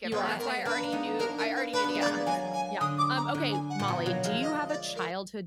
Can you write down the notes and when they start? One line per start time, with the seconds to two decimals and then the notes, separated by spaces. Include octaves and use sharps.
0.12 G#3 B3 B4
0.39 A#4
0.65 A#3 D4 B4
0.84 D4
0.92 B3 D#4
1.19 A#3 D4 A#4
1.38 A#4
1.56 B4
1.73 D4 B4
1.84 B3
1.95 A#3
2.01 D5
2.06 G#3 B3
2.26 F#3 A#3 G#5
2.53 G#5
2.81 D3 D#6
2.98 D6
3.17 A#5
3.34 D3
3.52 G#5
3.70 F#5
3.79 A#2
3.88 B2
4.06 F#3 A#3
4.24 F3 G#3
4.42 D#5
4.68 D5
4.96 A#4